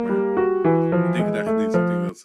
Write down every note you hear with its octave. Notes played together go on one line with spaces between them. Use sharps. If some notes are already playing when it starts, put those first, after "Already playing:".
Already playing: A#3
G3
F#4
E3
F3
G#3
A3
F3